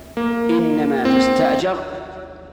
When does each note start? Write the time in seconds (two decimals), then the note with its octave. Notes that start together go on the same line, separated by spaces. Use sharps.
0.17 A#3
1.05 C4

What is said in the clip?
إنما تستأجر